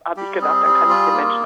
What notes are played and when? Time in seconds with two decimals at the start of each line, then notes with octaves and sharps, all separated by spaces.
0.17 G3 G4
0.41 C4 G#4
0.66 G3
0.90 F4
1.14 A#3